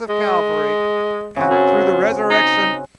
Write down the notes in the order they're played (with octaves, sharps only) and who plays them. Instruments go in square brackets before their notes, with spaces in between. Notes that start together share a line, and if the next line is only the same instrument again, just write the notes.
[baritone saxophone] G#3
[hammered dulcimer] C#3 C4 F#4
[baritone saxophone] F#2
D#4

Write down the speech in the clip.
of Calvary and through the resurrection